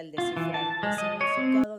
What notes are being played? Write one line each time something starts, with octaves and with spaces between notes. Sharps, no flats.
F4
E3
A5
G#3
D#5
C#5
C4